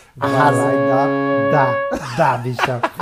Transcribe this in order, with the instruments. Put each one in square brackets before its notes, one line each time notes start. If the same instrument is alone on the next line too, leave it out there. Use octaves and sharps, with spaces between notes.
[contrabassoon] C#3 [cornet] C#5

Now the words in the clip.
Vai Arrasa. lá e dá, dá, dá, bicha.